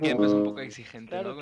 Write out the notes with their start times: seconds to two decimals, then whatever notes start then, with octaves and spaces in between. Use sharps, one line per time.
0.01 D#3
0.10 B2
0.18 G#2